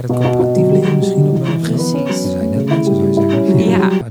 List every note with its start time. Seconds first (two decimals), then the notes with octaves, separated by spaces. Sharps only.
0.09 B2
0.25 B2
0.40 B2
0.56 F#3
0.71 G3
0.86 G3
1.02 G3
1.17 D3
1.32 E3
1.48 E3
1.63 B3
1.79 B3
1.94 C#4
2.09 F#3
2.25 C#4
2.40 A3
2.56 C#3
2.71 E4
2.86 G3
3.02 G3
3.17 E4
3.33 C#4
3.48 F#3
3.63 F#3
3.79 G3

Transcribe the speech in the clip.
dat coöperatief leren misschien ook wel of zo. Precies. Ze zijn net mensen, zou je zeggen. Ja, dat, hè.